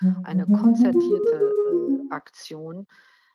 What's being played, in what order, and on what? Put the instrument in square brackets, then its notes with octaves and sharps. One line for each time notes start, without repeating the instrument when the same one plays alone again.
[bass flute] F#3
F#3
G#3
A#3
B3
F4
G#4
A#4
G#4
G#4
F4
C#4